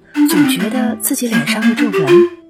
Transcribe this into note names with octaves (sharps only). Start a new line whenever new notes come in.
D4
E4
D4
C4
A3
A3
A#3
A3
A#3
D4
G4
F4